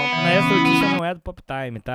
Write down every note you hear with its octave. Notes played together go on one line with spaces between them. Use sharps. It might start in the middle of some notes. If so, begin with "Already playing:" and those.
Already playing: B3
E3
C#3
B2
C#4
E4
B3 E4
C#4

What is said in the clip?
Mas essa notícia não é do Pop Time, tá?